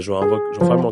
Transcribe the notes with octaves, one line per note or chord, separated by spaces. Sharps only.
G#4
F3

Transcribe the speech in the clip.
je vais, envo- je vais faire mon